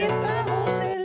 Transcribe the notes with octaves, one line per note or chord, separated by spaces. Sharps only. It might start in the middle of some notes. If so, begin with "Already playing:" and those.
Already playing: F#3 D5 E5
B2 A4
B2 G#4
B2 A4
F#3 B4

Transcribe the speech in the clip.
estamos en